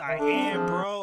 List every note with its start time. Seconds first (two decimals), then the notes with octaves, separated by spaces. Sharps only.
0.08 D#3 E5
0.19 D4 A4
0.33 C4
0.51 F3 G#4